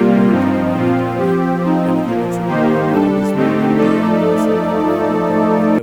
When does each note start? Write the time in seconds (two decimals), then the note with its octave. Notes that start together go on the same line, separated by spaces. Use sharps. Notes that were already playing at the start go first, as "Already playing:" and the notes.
Already playing: C3 G3 A#3 F4
0.31 G2 F3 C4 D#4
0.75 A#2 F3 C4 F4
1.18 F3 C4 G4
1.61 F3 C4 D#4
2.05 A#2 F3 A#3
2.47 D#3 A#3 D#4 G4 C5
2.91 G3 D4 A4
3.34 D3 A3 C4 D#4 G4
3.77 F3 A3 D#4 A4 D5